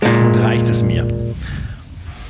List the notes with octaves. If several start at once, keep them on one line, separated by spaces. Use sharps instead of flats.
A#2 G#3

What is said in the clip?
und reicht es mir.